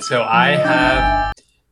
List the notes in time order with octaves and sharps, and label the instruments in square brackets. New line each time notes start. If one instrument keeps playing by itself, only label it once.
[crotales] E6
[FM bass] F3
[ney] D#5
[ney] D4 [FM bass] D#4 [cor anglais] G5 [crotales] D6 E6 A6
[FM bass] A1 [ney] E5
[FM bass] G1 [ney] G#5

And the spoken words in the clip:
So I have